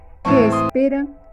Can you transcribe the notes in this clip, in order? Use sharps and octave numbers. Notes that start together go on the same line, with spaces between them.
A2 E3 G#3 C4 A5 C#6
C6 D#6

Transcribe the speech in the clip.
qué esperan